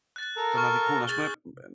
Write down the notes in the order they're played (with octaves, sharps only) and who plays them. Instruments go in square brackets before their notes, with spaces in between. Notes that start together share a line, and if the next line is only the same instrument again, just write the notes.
[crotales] F#6 A6
[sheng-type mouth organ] A4 A#4 A#5
[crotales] C#6 F6
[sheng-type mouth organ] G#4 F#6 G6 [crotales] A6 G7